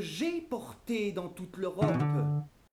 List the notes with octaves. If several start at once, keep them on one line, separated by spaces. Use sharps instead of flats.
D3
E3
B2
D3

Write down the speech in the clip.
j'ai porté dans toute l'Europe